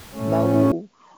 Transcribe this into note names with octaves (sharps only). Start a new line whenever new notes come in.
A2 A3 C#4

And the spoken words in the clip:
bah, aux,